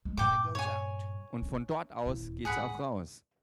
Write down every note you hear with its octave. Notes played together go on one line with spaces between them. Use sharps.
G#3
G2 A#2 G5 D6
C#5 G#5
D4
D#1 E4
A1 G#3 G#4 F#5 B5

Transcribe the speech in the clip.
And it goes out. Und von dort aus geht's auch raus.